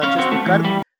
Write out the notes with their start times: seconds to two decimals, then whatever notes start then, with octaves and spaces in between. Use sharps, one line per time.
0.03 C#4 F5
0.18 C4 F#4
0.31 A3
0.46 E3
0.65 G3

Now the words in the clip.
acestui card